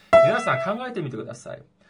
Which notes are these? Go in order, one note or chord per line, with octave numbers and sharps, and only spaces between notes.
E5